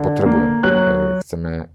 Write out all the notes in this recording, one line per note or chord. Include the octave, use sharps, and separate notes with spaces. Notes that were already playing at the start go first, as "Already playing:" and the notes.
Already playing: D3
A#3
F#3 F#6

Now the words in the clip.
potrebujeme. E, chceme